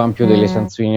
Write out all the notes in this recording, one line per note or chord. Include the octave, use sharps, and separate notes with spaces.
F#3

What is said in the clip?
ampio delle sanzioni